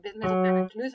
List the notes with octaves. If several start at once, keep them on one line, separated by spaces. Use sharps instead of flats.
F#3